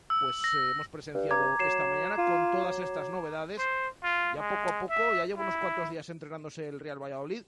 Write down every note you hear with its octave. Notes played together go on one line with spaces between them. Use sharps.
E6
A#6
G2
A#5 D6 G#6
F#3 C7 E7
F4
F#3
C5
F4
G#3
E5
E4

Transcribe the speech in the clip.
pues eh, hemos presenciado esta mañana con todas estas novedades. Ya poco a poco, ya lleva unos cuantos días entrenándose el Real Valladolid.